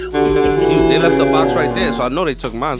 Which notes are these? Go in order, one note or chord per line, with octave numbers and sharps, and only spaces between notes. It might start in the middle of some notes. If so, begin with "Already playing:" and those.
Already playing: F#4
D3 G4
D3
G4
E3 F#4
E4
C#3 B4
C#5
B2 D5
A#2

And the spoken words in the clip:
He- they left the box right there, so I know they took mine.